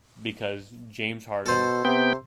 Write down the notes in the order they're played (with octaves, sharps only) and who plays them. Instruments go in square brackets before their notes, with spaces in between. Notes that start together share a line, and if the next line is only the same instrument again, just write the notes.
[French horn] B2 [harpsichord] A4 C5
[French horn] C3 [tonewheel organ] B3 G5